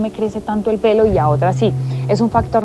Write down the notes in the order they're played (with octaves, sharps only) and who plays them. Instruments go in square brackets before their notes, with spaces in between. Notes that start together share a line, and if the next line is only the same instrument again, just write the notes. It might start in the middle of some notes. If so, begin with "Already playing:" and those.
[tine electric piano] C3